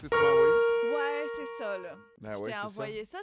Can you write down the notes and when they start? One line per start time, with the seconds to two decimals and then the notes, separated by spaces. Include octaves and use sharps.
0.12 A#4 C#6 F6